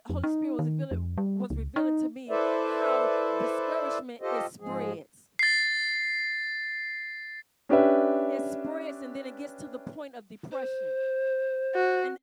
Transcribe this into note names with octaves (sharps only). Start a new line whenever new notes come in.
F2
D#4
D#3
F2
G3
C#2
D#4
E4 A4 B4 C5 D5 E5
F4 G4 A4 C5 D#5
G#2 F3 G#3 G#4
A6 C7
C#4 D4 G4 B4 E5
C5
F#4